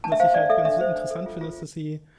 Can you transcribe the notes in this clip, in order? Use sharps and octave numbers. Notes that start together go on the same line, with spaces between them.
D4 A5
E5
C5 F5
D4 D5
A4 E5
D4 E5
C5
D4
A4
F4
F4